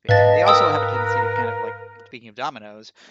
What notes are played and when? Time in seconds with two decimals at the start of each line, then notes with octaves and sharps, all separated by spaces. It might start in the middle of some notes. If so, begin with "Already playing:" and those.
0.09 G#2 B4 D#5 F5 A5 A6 B6
0.47 A#4 B4 G5 D#6 E6